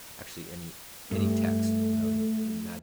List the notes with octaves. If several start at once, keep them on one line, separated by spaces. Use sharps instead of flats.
G2 A3